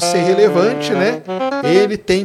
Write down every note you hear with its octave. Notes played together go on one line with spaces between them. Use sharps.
F3
D3
C#3
D#3
F#3
C4
C#4
B3
B3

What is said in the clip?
ser relevante, né? Ele tem